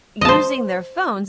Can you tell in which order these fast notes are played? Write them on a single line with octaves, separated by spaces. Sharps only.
D#5 A5 C5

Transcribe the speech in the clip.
using their phones.